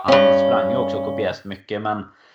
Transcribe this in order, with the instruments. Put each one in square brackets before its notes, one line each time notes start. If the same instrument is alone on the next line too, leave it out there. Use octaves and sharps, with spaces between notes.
[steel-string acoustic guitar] G2 C#4